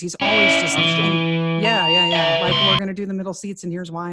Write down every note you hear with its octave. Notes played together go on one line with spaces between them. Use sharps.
C#4 E4
E3
A#5
B4 E5
C#2 C6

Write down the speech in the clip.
He's always just Armstrong. In, yeah, yeah, yeah. Like we're going to do the middle seats, and here's why.